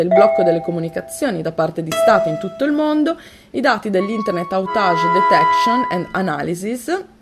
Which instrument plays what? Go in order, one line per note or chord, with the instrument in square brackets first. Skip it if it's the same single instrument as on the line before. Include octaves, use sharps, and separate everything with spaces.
[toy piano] E5 G5
[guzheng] E5
[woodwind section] C#6
E4 G#4 E5 F5 B5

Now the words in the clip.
e il blocco delle comunicazioni da parte di stati in tutto il mondo, i dati dell'Internet Outage Detection and Analysis,